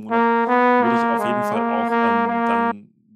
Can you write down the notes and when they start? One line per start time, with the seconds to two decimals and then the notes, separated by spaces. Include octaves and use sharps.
0.10 A#3
0.47 B3
0.83 A#3
1.19 G#3
1.55 A#3
1.90 A#3
2.27 A#3